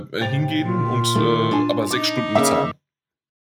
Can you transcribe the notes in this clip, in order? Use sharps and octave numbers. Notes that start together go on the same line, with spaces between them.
A2 C3 G5 A6 F7
A#2 F4
D#2 D#3 E3 A3
D4 G#5 A5
D#4 A5 D6
C#3 A#3 E5 D6 E6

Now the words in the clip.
hingehen und aber sechs Stunden bezahlen.